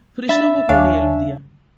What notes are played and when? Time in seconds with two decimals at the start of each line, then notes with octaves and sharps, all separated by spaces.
0.29 D4 E5 B5 A6
0.69 D#2 D4 C#5 F5 G#5